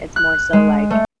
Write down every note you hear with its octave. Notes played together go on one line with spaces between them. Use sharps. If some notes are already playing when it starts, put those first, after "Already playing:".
F#6
G#3
A3